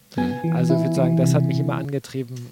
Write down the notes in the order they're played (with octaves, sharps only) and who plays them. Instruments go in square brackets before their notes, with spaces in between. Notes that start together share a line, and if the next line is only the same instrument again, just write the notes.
[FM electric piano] B3 G#5
E3
E4
E3
C3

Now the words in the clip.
Mhm. Also ich würde sagen, das hat mich immer angetrieben,